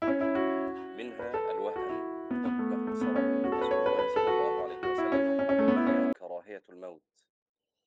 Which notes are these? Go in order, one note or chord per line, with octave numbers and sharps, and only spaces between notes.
E4
C#4
E4
F#4
B4
A4
F#4
E4
B3
B3
A3
A3
B3
C#4
F#4
A4
B4
C#5
B4
B4
A4
F#4
F#4
E4
C#4
C#4
C#4
A3
B3
E4
C#4